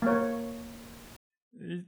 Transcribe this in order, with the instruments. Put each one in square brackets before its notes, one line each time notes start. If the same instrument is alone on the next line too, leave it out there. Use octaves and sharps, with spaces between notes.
[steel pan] A#3 C#5